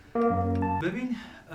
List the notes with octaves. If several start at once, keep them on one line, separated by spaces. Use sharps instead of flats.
A#3
F#2
A5